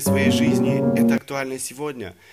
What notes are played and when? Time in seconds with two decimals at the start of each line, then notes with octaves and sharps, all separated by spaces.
0.06 G2 C#4
0.21 B2 A#3
0.36 A#2
0.46 B2 G3
0.66 C#3 C#4
0.82 B2 A#3
0.96 A#2